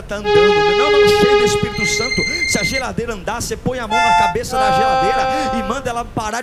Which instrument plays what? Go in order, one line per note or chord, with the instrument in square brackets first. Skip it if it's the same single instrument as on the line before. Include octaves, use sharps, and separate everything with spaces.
[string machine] G#4
C7
[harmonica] F5 A5
C4 G5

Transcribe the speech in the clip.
está andando, não, não, cheio do Espírito Santo, se a geladeira andar, você põe a mão na cabeça da geladeira e manda ela parar